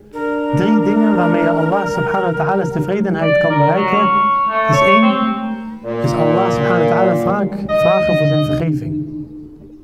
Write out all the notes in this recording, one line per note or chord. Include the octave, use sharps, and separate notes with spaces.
D4 A#4
D5
A#4
F#3
C#4
A3
C#5
C4
A#2
D#5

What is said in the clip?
Drie dingen waarmee je Allah subhanahu wa ta'ala's tevredenheid kan bereiken. Is één, is Allah subhanahu wa ta'ala vragen voor zijn vergeving.